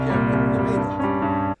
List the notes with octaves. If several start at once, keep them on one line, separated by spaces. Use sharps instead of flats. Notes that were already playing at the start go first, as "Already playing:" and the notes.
Already playing: C2
A#2 G3
C2
A#2 G3
G2
G3 C#4
G2